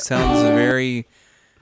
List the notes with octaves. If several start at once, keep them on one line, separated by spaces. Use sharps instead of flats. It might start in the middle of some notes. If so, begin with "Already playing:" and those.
G4
F#4
D4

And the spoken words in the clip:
sounds very